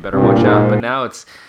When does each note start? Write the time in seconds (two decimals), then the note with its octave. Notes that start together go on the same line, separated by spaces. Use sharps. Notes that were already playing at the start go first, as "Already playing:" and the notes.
0.13 G2 C3
0.22 A#2
0.36 A#2
0.42 G#2